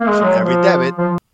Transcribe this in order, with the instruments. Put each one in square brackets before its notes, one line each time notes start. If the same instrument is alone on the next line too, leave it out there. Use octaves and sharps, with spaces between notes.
[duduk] A#3
G#3
F#3
F3
F3